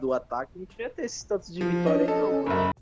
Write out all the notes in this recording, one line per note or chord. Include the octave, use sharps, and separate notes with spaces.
F3
C#4 D4 D#5
A4 D#5
C#4
F#1 F#2 B5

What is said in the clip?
do ataque, a gente não ia ter esses tantos de vitória aí, não, mano.